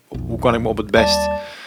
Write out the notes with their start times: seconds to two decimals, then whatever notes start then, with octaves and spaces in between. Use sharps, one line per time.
0.14 B1 F2
0.96 D#2 G3 D5 A5